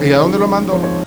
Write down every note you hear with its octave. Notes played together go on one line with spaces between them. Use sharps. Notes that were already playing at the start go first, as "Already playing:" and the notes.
Already playing: D#2 C#3 F3 C#5
D#2 C#3 F3
G#2 F3 C4 C5
C#5